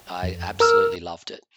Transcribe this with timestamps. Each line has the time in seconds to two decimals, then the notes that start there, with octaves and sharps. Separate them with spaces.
0.23 F2
0.60 A#4 E6 F6